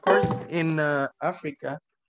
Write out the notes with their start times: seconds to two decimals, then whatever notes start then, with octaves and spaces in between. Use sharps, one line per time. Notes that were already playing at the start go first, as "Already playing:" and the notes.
0.07 G4 B4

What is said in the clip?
course, in uh, Africa,